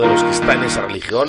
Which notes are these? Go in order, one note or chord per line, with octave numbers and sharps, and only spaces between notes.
G2 D#3 A#3 F4 A#4
G2 D#3 A#3